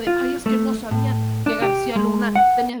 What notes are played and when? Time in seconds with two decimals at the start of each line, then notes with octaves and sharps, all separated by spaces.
0.07 F4
0.46 A3
0.91 A2
1.46 D4
1.62 G4
1.96 G#3
2.35 F#5